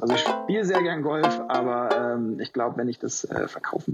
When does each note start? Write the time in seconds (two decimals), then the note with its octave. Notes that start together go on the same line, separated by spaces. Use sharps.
0.10 D#4 A4 A#4
0.26 A3 C4 B4
0.75 F#4 B5
1.23 A#3 F4 C5
1.54 F4
1.91 G#4 D5